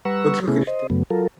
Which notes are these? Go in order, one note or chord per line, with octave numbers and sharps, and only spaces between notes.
G3 B4 F#5 A#5 C#6 E6
C3 A3 B3 C#4 E4 G#4
C5 D#5
F#2 C#3 F#3 A3 B3
F#3 F4 A4 A#4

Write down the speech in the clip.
хөдөлгөх хэрэгтэй.